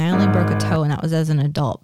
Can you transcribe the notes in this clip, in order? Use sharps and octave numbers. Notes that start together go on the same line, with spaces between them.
G#1 G#2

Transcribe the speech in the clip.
I only broke a toe, and that was as an adult.